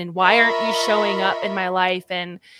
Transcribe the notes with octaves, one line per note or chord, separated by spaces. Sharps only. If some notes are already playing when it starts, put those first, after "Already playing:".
F4 A#4 D#5 E5 B5 C#6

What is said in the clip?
And why aren't you showing up in my life? And